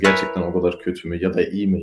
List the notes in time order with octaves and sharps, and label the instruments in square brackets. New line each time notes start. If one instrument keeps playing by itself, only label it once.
[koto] E4 A#4 B4 C#5 G#5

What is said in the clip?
Gerçekten o kadar kötü mü ya da iyi mi?